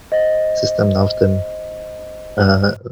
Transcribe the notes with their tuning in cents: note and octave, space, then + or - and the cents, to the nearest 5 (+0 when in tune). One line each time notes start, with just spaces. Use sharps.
C5 +0 D#5 +5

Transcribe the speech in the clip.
system nam w tym, e,